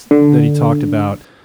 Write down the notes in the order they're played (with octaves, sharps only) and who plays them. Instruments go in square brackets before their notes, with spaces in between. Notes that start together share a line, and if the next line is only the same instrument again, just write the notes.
[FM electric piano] D3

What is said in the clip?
that he talked about